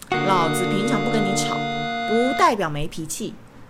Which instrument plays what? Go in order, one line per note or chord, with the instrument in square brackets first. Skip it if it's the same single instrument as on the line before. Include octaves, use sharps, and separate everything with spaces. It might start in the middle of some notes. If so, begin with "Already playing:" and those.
[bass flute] D3 [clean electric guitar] A#3 F#4 [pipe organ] F5 D#6 F#6